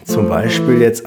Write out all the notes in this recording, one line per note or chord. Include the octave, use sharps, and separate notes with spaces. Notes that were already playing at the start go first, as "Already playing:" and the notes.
F3 A3
F3
E3